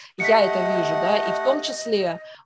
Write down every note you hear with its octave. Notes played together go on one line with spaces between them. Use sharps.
A3 G4 D#5 F#5 B6 C#7